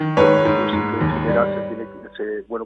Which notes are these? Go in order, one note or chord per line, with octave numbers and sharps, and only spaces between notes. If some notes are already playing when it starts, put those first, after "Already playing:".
Already playing: D#3
G#2 B4 C#5
G#2
G#2
D#2
G3